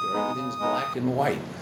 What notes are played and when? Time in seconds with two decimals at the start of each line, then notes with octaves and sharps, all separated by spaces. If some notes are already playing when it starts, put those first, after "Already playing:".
Already playing: D#6
0.13 G#3 B3 D#4
0.36 C#3
0.59 G#3 B3 D#4